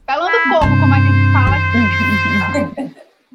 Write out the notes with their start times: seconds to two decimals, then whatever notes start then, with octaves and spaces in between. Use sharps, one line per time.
0.27 E4
0.61 G2 C3 C5
1.47 F#2 D#3